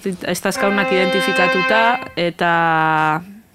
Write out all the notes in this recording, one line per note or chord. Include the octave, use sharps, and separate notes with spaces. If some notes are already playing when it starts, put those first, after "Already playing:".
C4 C5